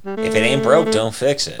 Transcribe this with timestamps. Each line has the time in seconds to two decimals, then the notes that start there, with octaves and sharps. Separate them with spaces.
0.06 G3
0.17 A3
0.86 A3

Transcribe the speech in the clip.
If it ain't broke, don't fix it.